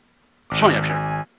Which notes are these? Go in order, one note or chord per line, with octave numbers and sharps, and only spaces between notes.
G#1 D6
G#5